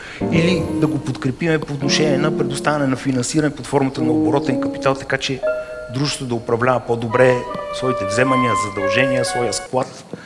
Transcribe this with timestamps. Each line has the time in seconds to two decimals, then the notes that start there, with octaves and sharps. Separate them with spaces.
0.20 A2 C3 G3 A#3 D4
0.36 F4 A4 B4 C5 D5
0.56 F2 D#3 G#5
0.68 D#4
1.81 D#3 F#3 A3 F4
3.97 D#3
4.45 C#4
5.43 B4 D#5
7.09 D#5 B5
7.48 D5 D6
8.25 C6
8.76 C#5
9.26 C#5 F#5